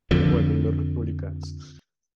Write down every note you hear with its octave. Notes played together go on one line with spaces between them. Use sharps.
F2 D3 F3